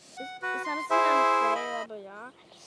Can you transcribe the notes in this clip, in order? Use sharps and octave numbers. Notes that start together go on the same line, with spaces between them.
F#5
F#4 B4
C6
E4 G#4 C5 E5
D#5 B5